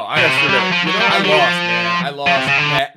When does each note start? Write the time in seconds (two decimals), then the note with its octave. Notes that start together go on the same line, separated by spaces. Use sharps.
0.17 B2
0.27 C3
0.37 C#3
0.49 G3
0.59 F#3
0.72 F3
0.87 F#3
1.00 G3
1.11 G3
1.25 F#3
1.32 F3
2.27 F3
2.36 C3
2.48 C#3
2.58 D3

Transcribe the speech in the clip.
I yesterday. you know, I, mean, lost, man. I lost bet.